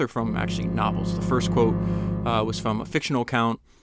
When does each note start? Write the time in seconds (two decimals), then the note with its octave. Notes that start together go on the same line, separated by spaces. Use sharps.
0.17 G#1 F3